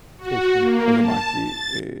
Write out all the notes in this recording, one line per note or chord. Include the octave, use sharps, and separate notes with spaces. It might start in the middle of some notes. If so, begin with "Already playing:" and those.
F#4
A#3
A5
A6